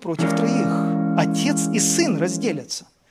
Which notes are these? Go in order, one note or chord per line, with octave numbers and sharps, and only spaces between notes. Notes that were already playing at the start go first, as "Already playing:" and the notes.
E3 G#3 C#4 F4 A#4 D5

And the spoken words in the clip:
против троих. Отец и сын разделятся.